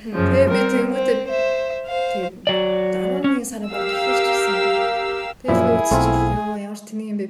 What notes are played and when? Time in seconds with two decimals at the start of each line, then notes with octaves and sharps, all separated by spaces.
0.13 F#2 C#3 F3
0.49 G3 C4 A#4
0.91 C4
1.29 C5 E5
1.85 C5 F5
2.47 F#3 D5
3.24 C#4
3.69 G4 A#4 F5 E6
5.48 F#2 A#2 F3 E4 G#4
5.91 B1 A3 C4 F4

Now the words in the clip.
Тэгээ би тэгэнгүүтээ тэгээд 11 сарын баг ихэрч юм уу? Тэгэл би үзчихэл ёо ямар тэнийг юм бэ?